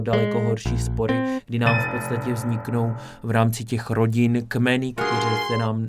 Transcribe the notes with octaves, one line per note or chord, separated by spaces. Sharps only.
G#3
A#1
C4
F1 A6 D#7
G2 F4 F#4 G#4 A#4 G#5 C6